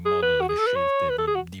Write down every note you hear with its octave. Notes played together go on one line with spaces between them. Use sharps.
G#4
B4
F#4
G#4
A4
B4
C#5
B4
A4
G#4
F#4